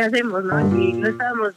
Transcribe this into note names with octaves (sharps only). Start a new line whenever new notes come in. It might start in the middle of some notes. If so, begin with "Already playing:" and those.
D3
G2
A#2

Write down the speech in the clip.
hacemos, no? Y no estábamos,